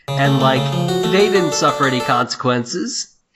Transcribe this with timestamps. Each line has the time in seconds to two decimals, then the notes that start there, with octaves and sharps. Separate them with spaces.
0.08 C#3
0.25 A3
0.41 A3
0.56 C#3
0.73 F3
0.88 F#4
1.04 A3
1.20 F#4
1.35 D4
1.52 A4
1.68 D4
1.83 D4
2.00 A4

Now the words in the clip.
and like they didn't suffer any consequences.